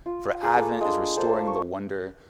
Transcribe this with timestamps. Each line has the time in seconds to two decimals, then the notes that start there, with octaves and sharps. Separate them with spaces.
0.06 F4
0.43 G#4 B4
0.56 A#3 A4 D6
0.81 G#3 D4
1.17 A#3 D4 A4 C5
1.47 C#6